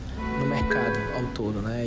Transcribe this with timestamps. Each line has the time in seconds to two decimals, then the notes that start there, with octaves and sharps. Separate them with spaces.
0.14 A3 F#4 B4
0.70 G#4 G6 G#6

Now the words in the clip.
no mercado ao todo, né?